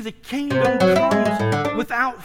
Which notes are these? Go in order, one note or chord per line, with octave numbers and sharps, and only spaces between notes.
C3
B3
F#3
E4
G#3
G#3
A2
D3
D4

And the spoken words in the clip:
the kingdom comes without